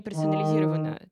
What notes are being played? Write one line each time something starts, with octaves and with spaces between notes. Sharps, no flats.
D#3